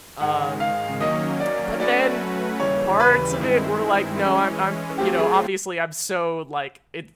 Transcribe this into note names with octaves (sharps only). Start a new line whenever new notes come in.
G#2 D#3 G#3 F#5
F5
D#3 F#3 A#3 C#4 D#5
D5
F#3 A3 C#4 F#4 B4 D5
D#2 C#3 E3 G3 C#5
B4
G2 D#3 G#3 C4 E4
E3 G#3 C#4
F#3 A3 C4 F4 G4
G#4